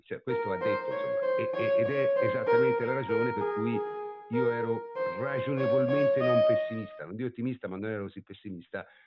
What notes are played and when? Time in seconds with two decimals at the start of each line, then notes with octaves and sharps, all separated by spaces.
0.29 A#4
0.61 C5
0.91 C#5
1.23 C5
1.54 C#5
1.85 C#5
2.16 C5
2.47 A#4
2.79 A#4
3.09 A#4
3.40 G#4
3.71 G#4
4.34 A#4
4.96 C5
5.27 C5
5.58 C#5
5.89 C#5
6.21 D#5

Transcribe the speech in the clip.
Cioè, questo va detto, insomma, e, e, ed è esattamente la ragione per cui io ero ragionevolmente non pessimista, non dico ottimista, ma non ero così pessimista.